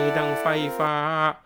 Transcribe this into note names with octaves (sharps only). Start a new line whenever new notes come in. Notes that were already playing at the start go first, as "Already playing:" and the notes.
Already playing: E4 A4 D5 F#5 A5
C4 F4 A#4